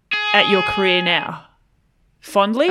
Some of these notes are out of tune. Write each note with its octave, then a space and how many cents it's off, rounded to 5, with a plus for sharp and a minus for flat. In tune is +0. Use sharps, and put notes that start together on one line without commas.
G#4 +20